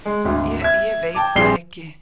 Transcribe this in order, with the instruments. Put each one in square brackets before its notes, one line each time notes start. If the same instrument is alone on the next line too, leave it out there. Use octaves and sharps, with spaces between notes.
[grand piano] G#3
G#1 D2
E5 G#6
G5 A5 D6
A#1 G3 C4 G#4 C7 G7